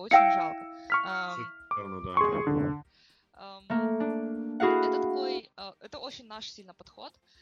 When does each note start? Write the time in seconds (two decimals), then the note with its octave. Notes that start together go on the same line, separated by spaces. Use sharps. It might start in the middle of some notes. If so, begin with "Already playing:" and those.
0.11 E4 F5 G5 E6 A#6 C#7
0.90 C#6 F6 B6
1.71 D6
2.17 G#4 C6 C#6
2.47 D3
3.70 A3 A#3
4.00 D4
4.60 E4 F#4 G#4 F5 F#5